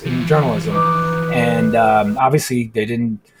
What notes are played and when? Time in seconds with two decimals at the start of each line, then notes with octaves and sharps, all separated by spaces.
0.06 E3 F3
0.71 D#4 B4 D6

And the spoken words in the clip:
in journalism, and um, obviously they didn't